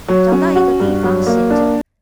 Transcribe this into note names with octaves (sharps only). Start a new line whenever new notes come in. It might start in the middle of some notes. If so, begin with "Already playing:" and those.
F#3
C#4
F#4
G2
F#3
A#3
D4